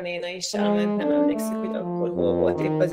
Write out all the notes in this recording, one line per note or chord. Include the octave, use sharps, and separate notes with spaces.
G#3
D4
A3
F3
F2
D#3